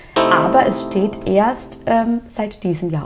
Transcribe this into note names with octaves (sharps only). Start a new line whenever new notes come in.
C3 A3 C4 D#4 E4